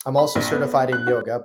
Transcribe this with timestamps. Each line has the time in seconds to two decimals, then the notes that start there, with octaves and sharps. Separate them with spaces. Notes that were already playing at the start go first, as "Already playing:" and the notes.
0.18 B5
0.35 A#1
0.52 B3
0.92 F#6
1.07 F#4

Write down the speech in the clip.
I'm also certified in yoga,